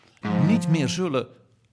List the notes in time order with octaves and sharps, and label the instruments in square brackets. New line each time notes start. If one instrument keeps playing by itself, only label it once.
[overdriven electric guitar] G#2 [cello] F3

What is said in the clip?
niet meer zullen